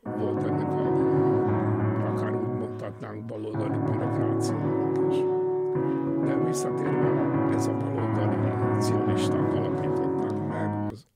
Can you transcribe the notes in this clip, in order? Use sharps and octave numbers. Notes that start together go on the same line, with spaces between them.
G#2 B2
B2 D3
D3 F#3
D3 F#3
C#3 E3
B2 D3
A2 C#3
G#2 B2
F#2 A2
F#2 A2
G#2 B2
A2 C#3
B2 D3
A2 C#3
B2 D3
C#3 E3
D3 F#3
C#3 E3
F#3
D3 F#3
C#3 E3
C#3 E3
B2 D3
C#3 E3
D3 F#3
C#3 E3
B2 D3
A2 C#3
A2 C#3
G#2 B2
G#2
F#2 A2
B2
A2
G#2 B2
G#2 B2
F#2
B2 D3
C#3 E3
C#3 E3
D3 F#3
C#3 E3
G#2
G#2